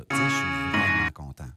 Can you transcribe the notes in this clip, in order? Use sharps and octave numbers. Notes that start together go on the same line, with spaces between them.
C#3 C#6 G#6 C#7
G#2 C#6 A#6 D#7 F#7